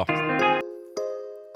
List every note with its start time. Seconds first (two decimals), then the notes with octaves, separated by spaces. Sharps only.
0.09 D#3 F4
0.29 C4
0.42 G#4 G#5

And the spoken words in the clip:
faktiskt.